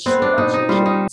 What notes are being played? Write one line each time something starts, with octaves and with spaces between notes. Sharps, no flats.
B3 C4
D4
B2 D#4
D#4
G3 F4
D#4